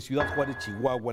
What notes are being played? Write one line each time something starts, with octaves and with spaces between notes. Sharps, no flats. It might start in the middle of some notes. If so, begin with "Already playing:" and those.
G#6